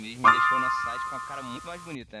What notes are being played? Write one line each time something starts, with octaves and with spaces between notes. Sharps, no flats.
C6 D6 D#6 F6 A6